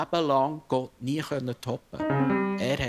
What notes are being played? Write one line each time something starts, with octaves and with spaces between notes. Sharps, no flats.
D#4
C#3
C4
G3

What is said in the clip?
Leben lang Gott nie toppen Er